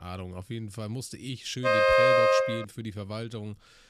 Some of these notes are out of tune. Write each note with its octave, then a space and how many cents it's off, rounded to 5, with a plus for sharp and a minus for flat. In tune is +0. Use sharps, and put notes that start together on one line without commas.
C5 +25 D#5 +0